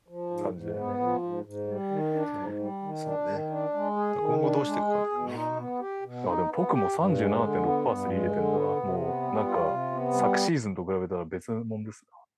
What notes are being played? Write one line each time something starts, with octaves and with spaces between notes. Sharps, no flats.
F3
G#2
G#2
B3
F3
G#2
G#2
G3
D#3
D4
G#2
G3
D#3
D4
D#3
D4
G#3
G#4
D#3
D4
G#3
G#4
B2
D#4
B3
G4
B2
D#4
B3
G4
G2
G#3
D3
B3
G2
G#3
D3
B3
C3
B3
G3
F4
C3
B3
G3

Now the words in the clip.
感じだよね。そうね。だから今後どうしていくかだよな。あ、でも僕も37.6%スリー入れてんだ。もう、なんか、昨シーズンと比べたら別物です